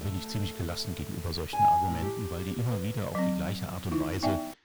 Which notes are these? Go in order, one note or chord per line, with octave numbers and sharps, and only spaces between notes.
A3
G#5
A2
G4
B4
F#3 C4
D#3 D#4 E4
B3 D#4 D5 E5 G5 G#5